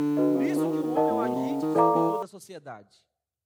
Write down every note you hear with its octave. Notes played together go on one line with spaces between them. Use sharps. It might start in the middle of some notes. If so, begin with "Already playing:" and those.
Already playing: D3
D4 F#4 B4 D#5
C#3
D3
D#3
E3
D#3
D#3
D#3 A#4 D#5 F#5 A5
A2
B2
C3
C#3
D#3
E3 A4 D5 F5 A#5 D6
E3